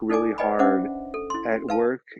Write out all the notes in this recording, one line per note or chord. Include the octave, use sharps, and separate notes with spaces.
D#4 A4 D5 G#5 D6
B4 D5 D#5 G5 G#5 B5
C#4 D4 C5 E5 F#5 D6
A4
E4 C6
B4 F5 A5